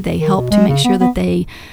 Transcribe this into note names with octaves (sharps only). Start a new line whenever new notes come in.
D#3
B2
G#3
C#3
B3
B3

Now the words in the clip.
They help to make sure that they